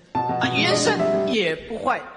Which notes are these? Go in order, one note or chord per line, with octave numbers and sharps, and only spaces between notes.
B2 A5
B2
B2
G#3
D4 D#5
G3
G3 E5
G3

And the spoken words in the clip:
啊，缘生也不坏